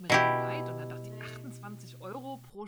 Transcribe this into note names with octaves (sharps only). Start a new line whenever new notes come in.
B2 E4 G4